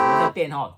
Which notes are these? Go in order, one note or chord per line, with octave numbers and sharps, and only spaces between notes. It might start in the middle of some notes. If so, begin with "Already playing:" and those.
Already playing: A3 C4 E4 G4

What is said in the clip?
什么叫殿后？